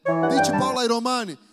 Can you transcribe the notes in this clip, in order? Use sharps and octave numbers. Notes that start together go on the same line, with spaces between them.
E3 C#5
G2 F#5
G2 G5
G3 A5